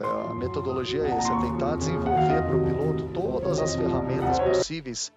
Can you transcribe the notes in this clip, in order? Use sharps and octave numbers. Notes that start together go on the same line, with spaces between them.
A2 C6
F3
F#2
F3
A2 D#6
F#3
C2 F#5
A5
A#2 F3 A#5
C6
D#2 C#6
C#3 F3
F2
C#3 F3
D#2
F#5
D#3 F#3 F5
F2 D#5
C3 D#3 F#3
C2
C3 D#3 F#3
A2
F#3
C#2 C5
C3 D#3 F#3 C#5
F2 D#5
C3 F3
C2
C3 F3
C2 F#5
C5
C3 F#3 C#5 D#5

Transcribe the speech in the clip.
É, a metodologia é essa, é tentar desenvolver para o piloto todas as ferramentas possíveis